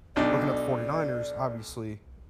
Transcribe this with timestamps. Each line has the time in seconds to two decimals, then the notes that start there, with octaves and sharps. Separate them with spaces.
0.16 B1 D4 D#4 D5